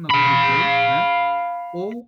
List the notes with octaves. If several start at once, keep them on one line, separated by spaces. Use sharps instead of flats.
F5 B5